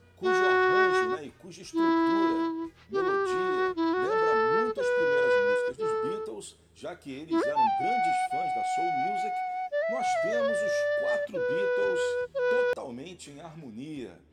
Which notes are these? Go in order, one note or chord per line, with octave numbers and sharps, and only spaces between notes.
F#4
E4
G4
F#4
G4
F#4
E4
F#4
A4
C#5
B4
A4
E4
D5
A5
G5
F#5
F#5
D5
E5
F#5
E5
D5
C#5
D5
C#5
B4
C#5
B4